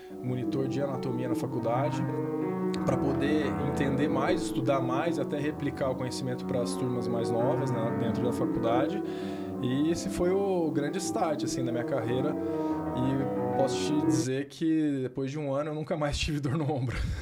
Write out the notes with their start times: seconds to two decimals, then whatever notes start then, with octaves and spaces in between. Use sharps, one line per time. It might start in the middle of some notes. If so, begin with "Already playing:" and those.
Already playing: F#4
0.10 G2
0.26 G2
0.43 E3
0.59 G4
0.76 F#3
0.92 A4
1.10 E3
1.26 E3
1.42 C3
1.59 D#4
1.75 C3
1.92 C3
2.08 D#3
2.25 D#3
2.42 F#3
2.59 F#3
2.75 E2
2.92 E4
3.08 G2
3.25 G2
3.41 E2
3.58 A3
3.75 F#2
3.91 B3
4.08 A2
4.24 A2
4.41 E3
4.57 E3
4.74 B2
4.91 E4
5.07 F#3
5.24 D#4
5.40 E2
5.57 E2
5.73 F#2
5.90 D#4
6.07 F#3
6.23 F#3
6.40 F#2
6.56 C4
6.73 F#3
6.89 F#3
7.06 D#3
7.23 F#4
7.39 C3
7.56 C3
7.73 G2
7.89 A3
8.05 F#2
8.22 F#2
8.38 E3
8.56 B4
8.72 E3
8.88 F#4
9.05 G2
9.22 G2
9.38 F#2
9.55 C4
9.71 G2
9.88 E4
10.04 G2
10.21 C4
10.37 F#3
10.54 F#3
10.71 E3
10.87 G4
11.04 A2
11.21 E4
11.37 E3
11.54 E4
11.70 D#3
11.87 G4
12.03 F#2
12.20 E4
12.36 D#3
12.53 D#4
12.70 E2
12.86 D#4
13.02 G2
13.19 B3
13.36 B2
13.53 F#4
13.69 F#2
13.86 D#4
14.03 E3